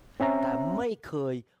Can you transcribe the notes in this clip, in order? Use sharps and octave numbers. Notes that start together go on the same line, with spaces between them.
C4 C#4 E5 A#5